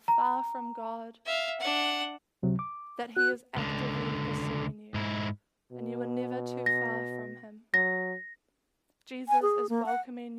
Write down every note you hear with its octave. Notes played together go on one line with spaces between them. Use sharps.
A#5
E5 F5
D4 F#5
C#2 C3 F#3
D6
F#4 F#6
C#2 D3
G#2 E4
B2
A#6
F#3 A#6
G#5
G#4
A#3
F#5